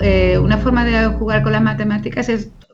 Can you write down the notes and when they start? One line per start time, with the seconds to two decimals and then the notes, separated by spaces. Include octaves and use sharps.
0.01 A#1 F2
0.27 A#2 C#3
0.50 D3 C4
1.30 D1 C#3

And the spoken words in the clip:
eh, una forma de jugar con las matemáticas es